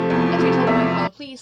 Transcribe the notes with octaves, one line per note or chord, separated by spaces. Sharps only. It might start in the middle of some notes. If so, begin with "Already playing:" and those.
Already playing: C3 F3 A3
E2
C3 F3 A3
E2 E5